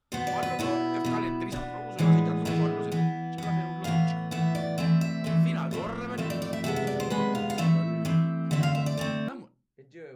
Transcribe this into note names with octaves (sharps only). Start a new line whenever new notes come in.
B2 B3 C5
D5
B4
B2 B3 E4
B2 B3
B2 B3 D4
A2 E3 G#3 B3
A2 E3 G#3 B3 E4
E3 B3
E3 B3
A2 E3 B3 F5
A2 E3 B3 E5
D5
E3 A3 C4 E5
E5
E3 A3 C4
A2 F3 A3 C4
A2 F3 A3 C4 E5
D5
D5
E5
C3 G#3 B3 E5
E5
D5
C5
C3 G#3 B3 B4
F5
F5
E3 A3 C4 E5
E3 A3 C4
D3 A3 C4 E5
F5
E5
D5
D3 A3 C4